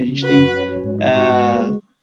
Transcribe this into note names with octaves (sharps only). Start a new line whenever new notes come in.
C#3
F#4 B4
F#2
C#4
F#3
G#2
D#4
G#2 F#4
G#2
B3
G#3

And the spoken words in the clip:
A gente tem uh,